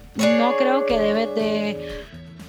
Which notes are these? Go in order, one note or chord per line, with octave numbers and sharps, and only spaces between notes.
D4 G#4 C#5